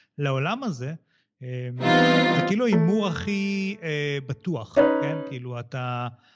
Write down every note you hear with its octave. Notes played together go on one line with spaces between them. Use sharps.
E3 G3 B3 C4 D#4 F4
A3
C#4 D#4 B4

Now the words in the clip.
לעולם הזה, זה כאילו ההימור הכי אה, בטוח, כן? כאילו אתה